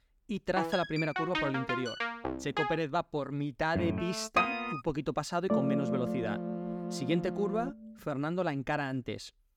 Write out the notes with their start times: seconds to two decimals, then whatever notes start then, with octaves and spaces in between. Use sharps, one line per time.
0.56 E3
0.72 G#6
0.96 D7
1.16 F#4
1.35 D#4
1.54 A#3
1.69 F4
1.86 F#6
2.00 A#3
2.24 C2
2.57 G#4
3.76 F#2 A2
3.98 A3
4.36 A#3 B3 F4 D#6
5.50 F3 A3 D5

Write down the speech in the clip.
y traza la primera curva por el interior. Checo Pérez va por mitad de pista, un poquito pasado y con menos velocidad. Siguiente curva, Fernando la encara antes.